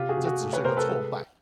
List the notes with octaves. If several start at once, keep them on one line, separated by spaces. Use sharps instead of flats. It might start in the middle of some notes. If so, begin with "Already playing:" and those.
Already playing: C3 F4 G4
F#4 G#4
C3
F#4 G#4
A3
B4 C#5
C3 A#4 C5
A4 B4
G#3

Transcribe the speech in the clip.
这只是一个挫败。